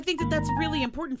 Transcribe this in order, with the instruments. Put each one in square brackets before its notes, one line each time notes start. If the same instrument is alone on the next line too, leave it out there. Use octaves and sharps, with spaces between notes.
[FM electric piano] A#1 G#2 D#3 A#3 B5
A#5
A#5
G#5